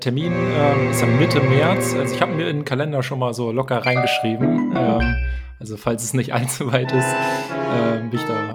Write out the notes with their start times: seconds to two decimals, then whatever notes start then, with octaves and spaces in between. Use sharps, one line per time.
0.20 E2 A#2 G4 C5 C#5
3.84 C7 D7
3.96 D5 D#5 F#5
4.41 G#3 B3 D4 E4
4.58 B5
4.75 E4 C#5 F#5
4.99 B1 G6 D7 E7
6.86 G#1 C#3 E3 C4 B4 A5
7.49 D#2 C#3 E3 F3 C#4
8.13 D#3 A4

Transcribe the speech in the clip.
Termin ähm, ist ja Mitte März. Also ich habe mir in den Kalender schon mal so locker reingeschrieben. Mhm. Ähm, also falls es nicht allzu weit ist, äh, bin ich da